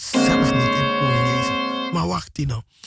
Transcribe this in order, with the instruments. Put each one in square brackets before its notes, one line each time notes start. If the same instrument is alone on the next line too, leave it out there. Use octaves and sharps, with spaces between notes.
[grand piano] D3 G#3 A#3 [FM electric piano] C4 [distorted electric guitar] C5 [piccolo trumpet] C#5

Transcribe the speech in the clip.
zelf niet in Koning Jezus. Maar wacht die nou,